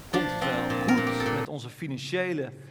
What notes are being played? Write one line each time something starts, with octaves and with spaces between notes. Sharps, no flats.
F3 D4
F3 C4
A#2
A#4
A#2
G4
A4
A#2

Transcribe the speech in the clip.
Komt het wel goed met onze financiële